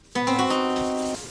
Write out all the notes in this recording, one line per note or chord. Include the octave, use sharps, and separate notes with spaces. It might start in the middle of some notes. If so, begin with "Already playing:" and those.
B3
C4
F#4
D#4